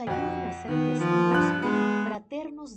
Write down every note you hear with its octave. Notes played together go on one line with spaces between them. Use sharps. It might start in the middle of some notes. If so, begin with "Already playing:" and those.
F2 F#4
D#3 B3
F3
G2 F#6
G#3 B3